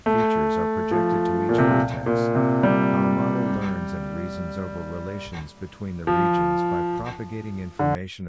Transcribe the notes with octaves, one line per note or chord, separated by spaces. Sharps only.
A3
F3
A#2
C3
A#2
A#2
C3
G3
F3
D3